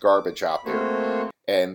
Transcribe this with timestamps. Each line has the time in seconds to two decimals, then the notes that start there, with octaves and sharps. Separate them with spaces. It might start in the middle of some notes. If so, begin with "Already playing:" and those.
0.11 D6
0.45 B5
0.65 A3 A#3 C4 F#4 C5 C#5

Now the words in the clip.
garbage out there. And